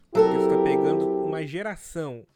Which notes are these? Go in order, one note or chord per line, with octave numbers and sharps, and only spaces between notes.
F#3 C4 E4 G4 A4 A#4